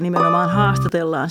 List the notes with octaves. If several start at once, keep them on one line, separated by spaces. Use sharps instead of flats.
D5 D#6
C2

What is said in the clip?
nimenomaan haastatellaan